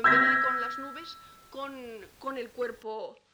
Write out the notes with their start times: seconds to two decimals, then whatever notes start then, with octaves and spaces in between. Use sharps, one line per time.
0.04 E6 G6 G#6 A#6 B6